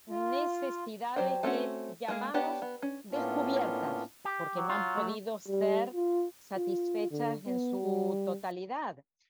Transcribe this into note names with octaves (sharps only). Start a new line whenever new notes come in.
F4
F#3 G4 C5 D5 G5
A3 C4 C#4 F#4
G#3 A#3 G#4
B3 D4 G4 C#5
B3
C#4
A2 A#3 B3 C#4 D4 F4
G4
F#3
F4
A3
G3
F4
F4
D3
B3
G3